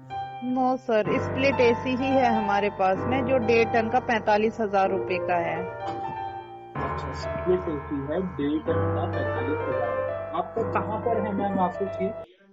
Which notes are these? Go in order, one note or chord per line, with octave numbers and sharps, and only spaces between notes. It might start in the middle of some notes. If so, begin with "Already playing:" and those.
Already playing: C3
G5
G1 F2 D3
A5
G5
G5
G5
A5
G1 F2 C3 E3
G5
G5
G5
A#4
A#1 A#2 A#4
A#4
C5
D5
D5
E5
A#4
D5
G5
G5
A5
G5
G5
E1 D2 D3
E5
G1 G2 E3
D5
A4
A#4
A#4
C5
D5
C5
D5
E5
G1 F2 E3
C5
A#4
D5
D5
D5
E5
E5
E5